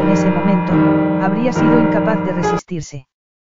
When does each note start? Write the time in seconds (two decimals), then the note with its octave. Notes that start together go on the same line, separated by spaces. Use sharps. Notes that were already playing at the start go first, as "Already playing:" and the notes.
Already playing: F2 D#3 G3 A#4
0.69 F2 D#3 G3
1.56 F2 D#3 G3 A#4
2.43 G#4